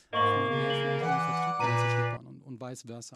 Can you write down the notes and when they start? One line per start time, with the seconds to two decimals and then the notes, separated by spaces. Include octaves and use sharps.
0.13 G#2 A#3 D#5 C#6 F#7
0.49 C#3
0.70 F#7
1.01 E3 D5 F#5
1.59 A#2 B4 A#5 D#7